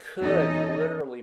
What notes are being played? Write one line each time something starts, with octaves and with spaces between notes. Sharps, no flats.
E2 E3 C#4 D#4 A4 D#5